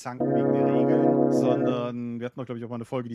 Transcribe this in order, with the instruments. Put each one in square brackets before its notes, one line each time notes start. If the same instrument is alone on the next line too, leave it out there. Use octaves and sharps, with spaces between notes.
[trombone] C#3 [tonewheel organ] B3 D#4 F4